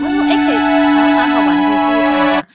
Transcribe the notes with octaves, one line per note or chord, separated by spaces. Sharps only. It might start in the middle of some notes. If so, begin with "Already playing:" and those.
Already playing: D4 F#5 A5
E5 G#5
G#5 B5
D4 G#5 B5
C#5 E5
D5 F#5